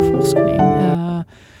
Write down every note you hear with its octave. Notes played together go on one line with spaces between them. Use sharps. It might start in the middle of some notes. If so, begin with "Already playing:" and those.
Already playing: E3 G4
C#3 G4
E4 D5
D3 F#5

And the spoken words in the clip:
forskning. Eh,